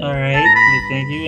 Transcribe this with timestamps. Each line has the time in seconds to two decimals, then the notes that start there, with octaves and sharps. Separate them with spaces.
0.35 A5
0.45 A#5
0.56 B5